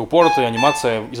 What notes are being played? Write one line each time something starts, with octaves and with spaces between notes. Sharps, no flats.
G#5
A5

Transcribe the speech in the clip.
упоротые, анимация из